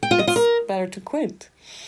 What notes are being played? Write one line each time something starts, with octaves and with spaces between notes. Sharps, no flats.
G5
F4
D#5
F4
A#4